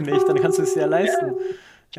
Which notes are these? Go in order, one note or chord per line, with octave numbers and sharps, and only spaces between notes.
F#4 G4